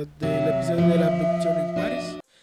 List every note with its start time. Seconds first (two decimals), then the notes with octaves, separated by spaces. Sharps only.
0.22 C3 F#3 E5
0.78 F3
1.76 D4 F#4 D#5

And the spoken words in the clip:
del episodio de la abducción en Juárez.